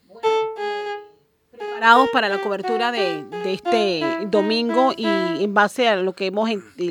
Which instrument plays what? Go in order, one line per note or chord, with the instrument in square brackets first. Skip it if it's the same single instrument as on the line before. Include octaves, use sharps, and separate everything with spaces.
[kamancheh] A4
G#4
G#4
A#4
G4
F#4
G4
G#4
F4
E4
D#4
E4
E4